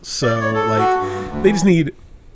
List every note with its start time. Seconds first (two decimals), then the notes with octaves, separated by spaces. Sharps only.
0.23 D5
0.41 C#5
0.54 A4
0.78 F#4
1.00 G2
1.29 D2
1.44 E3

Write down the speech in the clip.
So like they just need